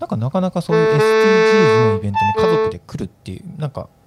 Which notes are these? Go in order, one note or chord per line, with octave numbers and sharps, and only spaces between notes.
A3
A3
A5
A3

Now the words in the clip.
なんかなかなかそういう SDGs のイベントに家族で来るっていうなんか